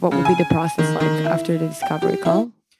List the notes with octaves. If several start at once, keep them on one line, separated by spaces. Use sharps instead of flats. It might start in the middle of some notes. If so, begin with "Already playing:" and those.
C#3
G#5
D#3
D#3
E4
G5
G4
E4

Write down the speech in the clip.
What would be the process like after the discovery call?